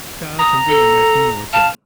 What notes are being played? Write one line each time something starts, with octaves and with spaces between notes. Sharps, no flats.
A#5 D#6
A4
F5 A5